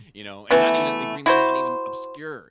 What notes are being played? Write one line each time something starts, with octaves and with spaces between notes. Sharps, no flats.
E3 A3 B3
E4 F#4 C5